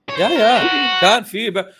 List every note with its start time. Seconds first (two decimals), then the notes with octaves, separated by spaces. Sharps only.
0.09 C#5
0.15 C5
0.36 A#4
0.49 F4
0.56 F#4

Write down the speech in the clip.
يا يا. كان في ب...